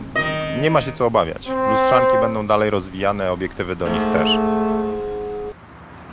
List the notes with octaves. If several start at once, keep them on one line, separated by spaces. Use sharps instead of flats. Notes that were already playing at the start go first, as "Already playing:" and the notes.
D#3 D#5
C4
G#2 A3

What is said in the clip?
nie ma się co obawiać. Lustrzanki będą dalej rozwijane, obiektywy do nich też.